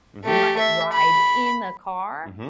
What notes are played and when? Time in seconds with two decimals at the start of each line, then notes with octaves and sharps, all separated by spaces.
0.25 A3 G4
0.59 E5
0.93 B5